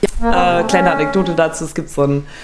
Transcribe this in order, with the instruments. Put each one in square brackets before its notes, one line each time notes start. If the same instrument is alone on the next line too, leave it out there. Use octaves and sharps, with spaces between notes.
[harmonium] A#3
C4
C3
A3
C#4